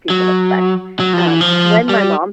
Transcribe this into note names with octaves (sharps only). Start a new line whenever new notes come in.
F#3
F#3
F3
E3
F3
G3